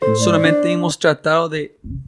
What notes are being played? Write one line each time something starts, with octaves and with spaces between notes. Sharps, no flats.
A4 C5
D5
D4